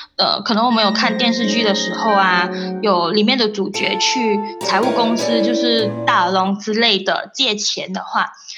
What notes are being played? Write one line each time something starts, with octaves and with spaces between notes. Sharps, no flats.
A3 A#6
F#3 C5
C#4 D#4 G#4
G5
F#3 F#5
F4 A4
G2 F#3 G3 F#4 G5 A#5
D#3 E3 F4 A#4 B4 C#5
C#4 E4 B4 C#5 D5 G5
A#2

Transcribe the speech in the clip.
呃，可能我们有看电视剧的时候啊，有里面的主角去财务公司，就是大龙之类的借钱的话，